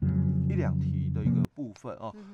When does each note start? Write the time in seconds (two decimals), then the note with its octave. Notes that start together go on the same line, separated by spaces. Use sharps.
0.02 F2 C#3 F#3
1.25 C3 F3 A#3